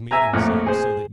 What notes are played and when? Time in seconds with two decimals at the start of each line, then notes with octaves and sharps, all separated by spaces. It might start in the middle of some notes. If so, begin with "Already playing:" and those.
0.11 E5 G#5 A#5
0.33 A#1 F2 A2
0.66 G#4 C5